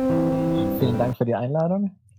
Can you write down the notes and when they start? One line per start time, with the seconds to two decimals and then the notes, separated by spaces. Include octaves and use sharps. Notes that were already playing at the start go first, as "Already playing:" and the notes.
Already playing: C4
0.10 E3
0.32 E3
0.57 G2
0.80 G2 A3
0.94 C4